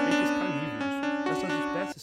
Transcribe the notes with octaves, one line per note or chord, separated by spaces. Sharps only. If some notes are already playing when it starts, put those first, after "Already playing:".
Already playing: B3 C#4 D4
D4
C#4
D4
F#4
D4